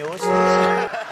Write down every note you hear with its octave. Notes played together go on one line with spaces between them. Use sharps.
F#3 G#4 A#4